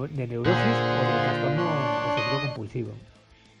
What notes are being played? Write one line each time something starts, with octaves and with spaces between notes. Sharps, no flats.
A#2 D3 G#4 C5 F#5
F4
D4 C#5 C6 F#6
D#5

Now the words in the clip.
neurosis o de trastorno obsesivo compulsivo.